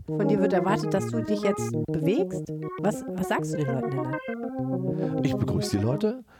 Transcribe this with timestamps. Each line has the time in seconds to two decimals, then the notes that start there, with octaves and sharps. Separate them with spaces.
0.08 D#3
0.23 C#4
0.38 F#3
0.53 F4
0.69 D#3
0.83 G#4
0.98 A#2
1.13 D#4
1.28 G#3
1.43 G#4
1.58 A#2
1.74 D#3
1.88 D#3
2.03 C#4
2.19 F#3
2.33 D#3
2.49 D#3
2.62 F#4
2.78 D#3
2.93 C4
3.08 F#3
3.23 F#4
3.39 D#3
3.53 C5
3.68 A#3
3.83 F#4
3.98 D#4
4.13 C5
4.28 A#3
4.43 C4
4.59 C3
4.72 F#3
4.88 D#3
5.03 C4
5.18 C3
5.33 G#3
5.48 G#3
5.63 F#4
5.79 D#4
5.93 G#3